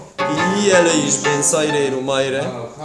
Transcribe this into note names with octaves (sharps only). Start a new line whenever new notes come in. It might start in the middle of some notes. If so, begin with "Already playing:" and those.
C3 F#3 A3 F#4 G#4
G3 A3 F4 G#4 A4
B3 G#4 A4
C4
C4 G#4 A4 E5 F5
A5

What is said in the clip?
Ki elő is Ben Sajrumajre.